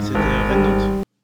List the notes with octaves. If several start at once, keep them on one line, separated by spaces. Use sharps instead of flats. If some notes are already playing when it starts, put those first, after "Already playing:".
Already playing: G#2
G#1
G3